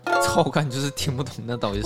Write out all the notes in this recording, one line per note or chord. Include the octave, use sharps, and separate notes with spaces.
F4 A4 C#5 F5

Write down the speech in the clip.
超感就是听不懂那到底是。